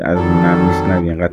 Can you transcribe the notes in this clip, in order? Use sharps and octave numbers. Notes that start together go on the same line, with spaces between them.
F2 D#3 F#3 G3 A4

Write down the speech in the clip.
از من میشنوی اینقدر